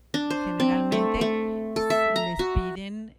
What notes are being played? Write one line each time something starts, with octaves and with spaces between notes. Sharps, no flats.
D4
C5
C4
A3
A3
A4
E5
A#5
F#4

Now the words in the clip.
generalmente les piden